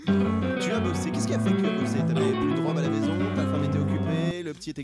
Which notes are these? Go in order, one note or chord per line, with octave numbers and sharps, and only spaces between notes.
F#2 G3
B3
F#2 A3
F#3 C4
F#3 B3
A3
F#2
B3
F#3
A2
A2
F#3 G3
F#3 A3
A2 B3
E3
A2 G4
A2 F#4
D4
E3 E4
E3 F#4
A2 E4
G2 D4
F#3 D4
G2 C4
D3
G2
F#3
E3